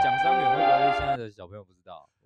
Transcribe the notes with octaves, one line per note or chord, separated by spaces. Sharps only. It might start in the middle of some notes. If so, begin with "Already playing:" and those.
Already playing: G5
C4 G4
D4 F4 G#4 F5